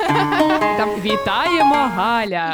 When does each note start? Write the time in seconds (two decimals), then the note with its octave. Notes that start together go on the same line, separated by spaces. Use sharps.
0.09 D3
0.39 D#4
0.61 G#3
1.09 C#5
1.46 F4
1.60 G#5
1.74 A#3